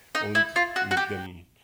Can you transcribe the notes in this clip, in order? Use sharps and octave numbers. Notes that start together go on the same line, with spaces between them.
D#4
E4
F4
F#4
F#4
G4